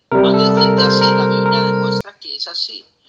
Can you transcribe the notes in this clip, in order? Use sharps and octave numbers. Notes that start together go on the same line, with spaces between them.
C3 G3 A#4
A4
A#4
C5
A#4
A#4